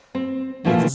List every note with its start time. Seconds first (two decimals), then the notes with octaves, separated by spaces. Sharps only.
0.15 C4
0.65 B2 E3 F3 A3 A#3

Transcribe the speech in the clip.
Jetzt ist